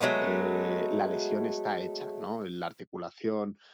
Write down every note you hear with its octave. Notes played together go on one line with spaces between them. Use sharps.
F#3 G#3 A3 B3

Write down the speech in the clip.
eh, la lesión está hecha, ¿no? La articulación